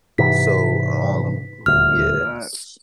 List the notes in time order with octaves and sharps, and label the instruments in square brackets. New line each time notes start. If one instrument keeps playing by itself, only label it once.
[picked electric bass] G#2 C3 E3 [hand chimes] B6
[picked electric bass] D#1 D2 [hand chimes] F6